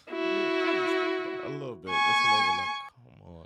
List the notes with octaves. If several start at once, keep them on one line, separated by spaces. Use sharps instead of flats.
E4 F#4
G#5 C#6